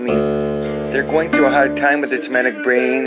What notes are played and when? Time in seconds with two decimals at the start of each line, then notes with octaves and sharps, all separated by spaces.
0.09 D2
1.33 D4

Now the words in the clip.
mean, they're going through a hard time with a traumatic brain